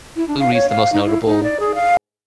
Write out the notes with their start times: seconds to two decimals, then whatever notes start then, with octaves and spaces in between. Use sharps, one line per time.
0.16 E4
0.28 D4
0.40 F5
0.54 C#5
0.70 F5
0.93 D#4
1.06 E4
1.26 D#4
1.43 D5
1.60 G#4
1.75 F5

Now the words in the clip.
Lou Reed's the most notable.